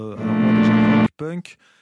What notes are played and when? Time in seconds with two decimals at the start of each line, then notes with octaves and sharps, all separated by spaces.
0.19 A#2 F3 A3 D4